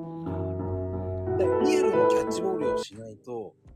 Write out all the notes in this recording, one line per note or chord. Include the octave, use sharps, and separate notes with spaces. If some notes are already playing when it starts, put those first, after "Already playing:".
Already playing: E3
F#2
F#2
F#2
A2 F#4
B4
A4
A3 F#4
A4
A2 B4
A3
B4